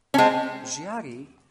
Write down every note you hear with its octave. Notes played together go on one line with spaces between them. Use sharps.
C#4
G#3 C4